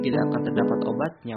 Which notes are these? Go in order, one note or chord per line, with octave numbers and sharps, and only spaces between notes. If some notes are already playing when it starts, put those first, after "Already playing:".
Already playing: G#3 B3
D3
G#3 B3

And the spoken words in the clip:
tidak akan terdapat obatnya